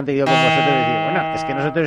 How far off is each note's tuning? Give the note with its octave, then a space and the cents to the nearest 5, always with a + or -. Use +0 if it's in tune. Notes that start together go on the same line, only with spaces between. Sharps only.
D#3 +45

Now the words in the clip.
han tenido con vosotros, decir, bueno, es que nosotros